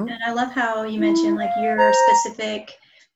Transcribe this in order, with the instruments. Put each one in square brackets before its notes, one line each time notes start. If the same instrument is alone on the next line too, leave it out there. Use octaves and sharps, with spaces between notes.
[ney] E4
F5
[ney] C5 [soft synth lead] A#5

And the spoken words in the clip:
and i love how you mentioned like your specific